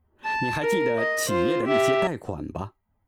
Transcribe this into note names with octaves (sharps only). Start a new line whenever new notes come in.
A5
A#4
D#5
F4 C5
G4 E5